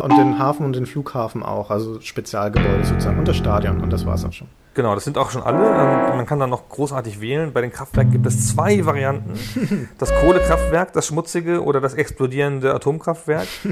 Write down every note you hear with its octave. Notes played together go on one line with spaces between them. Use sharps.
D4 G5 A5
F1 E2
D#3 F#3 C4 C#4 E4
G#2 B2
G#1 C#5
A#1